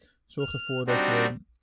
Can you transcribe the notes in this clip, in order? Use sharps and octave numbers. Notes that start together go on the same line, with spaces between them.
F6
G3 C4 D4 D#4 F#4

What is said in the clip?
zorgt ervoor dat je